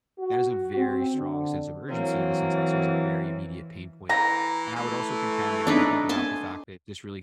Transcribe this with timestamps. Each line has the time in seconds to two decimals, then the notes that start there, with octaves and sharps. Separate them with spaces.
0.18 F#4
0.76 C4
1.14 D3
1.89 E3 F#3 A#3 C4
4.10 E3 A#5
4.76 E3 A3
5.67 D4 D#4 B4
6.09 G#5 A5 C6